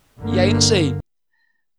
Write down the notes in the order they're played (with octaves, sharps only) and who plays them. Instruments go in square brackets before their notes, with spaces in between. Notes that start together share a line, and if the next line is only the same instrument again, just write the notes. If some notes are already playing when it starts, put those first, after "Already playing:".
[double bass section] G1 D3 A#3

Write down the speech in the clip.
E aí não sei.